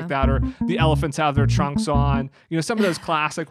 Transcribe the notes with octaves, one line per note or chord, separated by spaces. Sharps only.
C2 A#2 A#3
C4
A#3
C#2 C#3
A#1 A#2 A3
F#3
A3
C2 C3 A#3
A#3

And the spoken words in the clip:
like that, or the elephants have their trunks on, you know, some of those classic